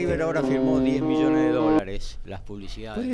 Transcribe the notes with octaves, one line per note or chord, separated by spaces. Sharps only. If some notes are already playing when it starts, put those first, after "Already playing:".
Already playing: C#3
C#3
C3
D#3
D#3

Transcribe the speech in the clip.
River ahora firmó 10 millones de dólares las Por publicidades.